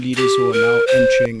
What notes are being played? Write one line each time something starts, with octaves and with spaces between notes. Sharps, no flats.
G4
A#4
C5